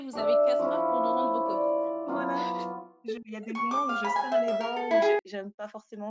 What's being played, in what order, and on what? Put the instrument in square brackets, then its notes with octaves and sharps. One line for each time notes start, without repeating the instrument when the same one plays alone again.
[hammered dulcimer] D4 G4 E5
F3 C#4 E4
D5
F#3 B3 F4
[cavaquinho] C#6
D6
F5
B5
G#5
E5
E5
A#4
A4
E4
G#4